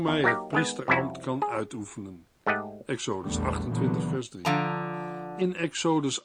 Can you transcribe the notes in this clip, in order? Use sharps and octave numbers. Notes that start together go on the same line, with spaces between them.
E2
F#3 A#3 D#4 G4
D#3 G#3 B3
C2 F2 C3 C#4 E4 F#4
G#4
G#2 A3 G4 D#5 F#5
A#1 E2 D3 G3 A3 B3
C#2 A#2 D3 E3 F#3 B3
D3 F3 A#5